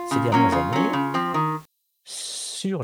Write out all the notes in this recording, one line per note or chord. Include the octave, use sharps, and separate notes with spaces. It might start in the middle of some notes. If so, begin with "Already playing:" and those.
Already playing: F4
C#3
F#3 A#3 C#4
C#3 F4
F#3 C#4
C#3
F3 C4
D#3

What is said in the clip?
ces dernières années sur